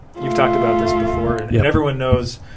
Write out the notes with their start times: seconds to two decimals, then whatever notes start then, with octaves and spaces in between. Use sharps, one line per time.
0.20 A3 F4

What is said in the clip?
you've talked about this before, and, Yep. and everyone knows